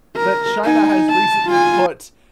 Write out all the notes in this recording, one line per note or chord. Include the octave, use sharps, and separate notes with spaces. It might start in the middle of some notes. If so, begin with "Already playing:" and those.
A#4
D#4 G#5
A5
F4 G#5